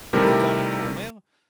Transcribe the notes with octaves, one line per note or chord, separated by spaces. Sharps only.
C3 D#3 G3 A3 E4 A#4